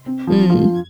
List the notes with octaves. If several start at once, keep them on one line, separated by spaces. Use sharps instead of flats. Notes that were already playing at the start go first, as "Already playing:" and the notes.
C4
F3
F4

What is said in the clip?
嗯，